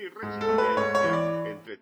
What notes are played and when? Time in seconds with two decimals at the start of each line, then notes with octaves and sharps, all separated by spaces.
0.22 G#2
0.41 A4
0.49 A3
0.58 B4
0.77 G#2 C#5
0.95 C#5
1.04 E3
1.13 D5